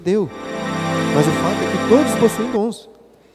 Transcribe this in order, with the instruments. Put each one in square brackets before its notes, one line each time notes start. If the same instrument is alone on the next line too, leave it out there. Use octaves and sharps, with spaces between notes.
[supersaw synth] G2 E3 A3 C4 D6 A#6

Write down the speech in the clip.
deu, mas o fato é que todos possuem dons.